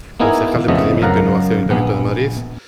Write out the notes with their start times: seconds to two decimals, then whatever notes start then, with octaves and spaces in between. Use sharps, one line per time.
0.20 A#3 B3 D#4 E4 G#4 A#4
0.68 F2 C#3 A3 B3 D#5
1.01 C#2 F#2 A#4 F5 F#5 A#5
1.70 A#1 B3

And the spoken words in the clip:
concejal de Emprendimiento e Innovación Ayuntamiento de Madrid,